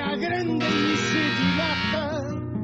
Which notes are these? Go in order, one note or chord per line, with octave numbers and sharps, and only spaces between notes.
A#4 E5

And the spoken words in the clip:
agranda e se dilata